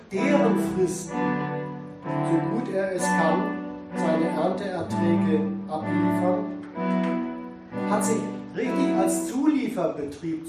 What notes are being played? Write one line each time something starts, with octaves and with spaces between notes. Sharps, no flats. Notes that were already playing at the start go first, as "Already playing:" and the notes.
C3 E3 G3 B3 E4
D3 F#3 B3 D4
D3 F#3 C4 E4
F#3 B3 D4
F#3 B3 D4
A2 G3 D4
A2 F#3 A3 D4
F#3 B3 E4
B2 G3 B3 D4
F#3 B3 E4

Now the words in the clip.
deren Fristen, so gut er es kann, seine Ernteerträge abliefern, hat sich richtig als Zulieferbetrieb